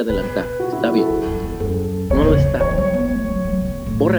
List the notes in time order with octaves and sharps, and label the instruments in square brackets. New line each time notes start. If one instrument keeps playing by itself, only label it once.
[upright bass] B2 [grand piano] B4
[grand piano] F#4
E4
F#4
A4
[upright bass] F#2
F#2
E2
[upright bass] F#2 [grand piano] A4
[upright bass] E2 [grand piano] C#5
[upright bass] B2
C#3
E3
[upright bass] E3 [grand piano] C#5
[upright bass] E3
F#3
B3
A3
F#3
F#3
B2
F#2
A2